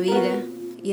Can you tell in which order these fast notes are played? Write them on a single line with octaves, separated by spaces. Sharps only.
A#4 B3 F#4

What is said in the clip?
vida y